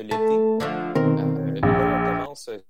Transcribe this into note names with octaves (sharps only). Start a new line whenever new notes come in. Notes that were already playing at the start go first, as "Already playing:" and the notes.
A3 A5
D3 F3 A3
B2 D#3 C4 A#4
A#1